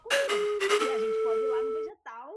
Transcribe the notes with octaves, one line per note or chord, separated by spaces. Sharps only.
C#5
G#4
G4
G#4
A4